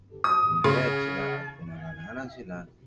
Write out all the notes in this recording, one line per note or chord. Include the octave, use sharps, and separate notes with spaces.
D#6
C#3